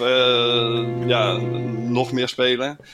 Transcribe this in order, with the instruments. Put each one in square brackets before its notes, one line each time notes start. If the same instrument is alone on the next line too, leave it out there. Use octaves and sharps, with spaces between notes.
[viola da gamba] B2 F4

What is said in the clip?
eh, ja, nog meer spelen.